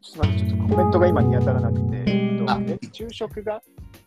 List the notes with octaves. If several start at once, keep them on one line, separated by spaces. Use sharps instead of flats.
F#2 A2 A3
G#3 G#4
B2 B3
G3 G#3 G4